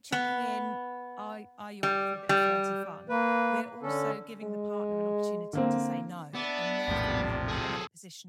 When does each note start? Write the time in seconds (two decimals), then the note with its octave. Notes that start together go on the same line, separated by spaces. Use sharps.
0.12 B3
1.83 G3
2.29 G3
3.09 A#3 B4
3.82 D3 C#4 A4
4.43 G#3
5.53 D3 A#3 C4
6.35 B3 D4 D5 E5
6.88 A#1 E2 A2 C3 F3
7.49 G#4 A4